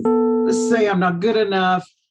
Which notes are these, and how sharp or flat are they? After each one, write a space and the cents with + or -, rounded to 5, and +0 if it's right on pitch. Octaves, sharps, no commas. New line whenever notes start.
B3 -20 A4 +10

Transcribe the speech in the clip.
say I'm not good enough